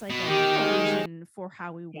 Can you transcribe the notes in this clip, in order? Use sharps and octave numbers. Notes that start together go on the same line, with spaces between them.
B2
D#3 G4
G#3